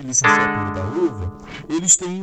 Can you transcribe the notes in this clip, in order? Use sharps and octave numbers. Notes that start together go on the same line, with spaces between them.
D3 G#3 D4 A4